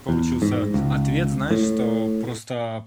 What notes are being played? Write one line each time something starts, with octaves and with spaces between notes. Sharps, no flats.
E2
G#2
C#2
A2